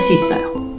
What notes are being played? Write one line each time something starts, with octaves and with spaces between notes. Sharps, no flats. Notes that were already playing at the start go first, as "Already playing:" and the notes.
Already playing: B4